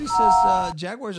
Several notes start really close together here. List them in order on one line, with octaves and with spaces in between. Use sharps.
E6 A#5 F#5 F5